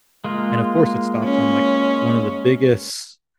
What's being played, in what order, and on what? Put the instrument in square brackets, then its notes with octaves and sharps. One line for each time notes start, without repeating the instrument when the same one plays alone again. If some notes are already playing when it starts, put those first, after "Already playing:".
[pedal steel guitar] G#3 A#3 F4
[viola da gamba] C#4